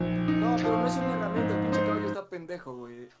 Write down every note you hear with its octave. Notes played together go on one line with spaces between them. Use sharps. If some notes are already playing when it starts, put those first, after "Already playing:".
Already playing: A#1 D#3
D#4
F3
C4
G#2
D#4 C5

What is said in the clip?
No, pero no es una herramienta, el pinche caballo está pendejo, güey.